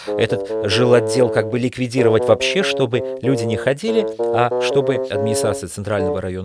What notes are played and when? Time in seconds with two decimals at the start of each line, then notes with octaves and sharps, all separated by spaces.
0.07 G#2
0.29 G2
0.49 A2
0.71 A2
1.97 A#2
2.18 B2
2.39 C3
2.60 C#3
2.93 C3
3.24 A#2
3.87 A2
4.19 A#2
4.51 B2
4.71 C#3
4.82 C3
5.14 C#3
5.98 D3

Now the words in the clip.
этот жилотдел как бы ликвидировать вообще, чтобы люди не ходили, а чтобы администрация Центрального района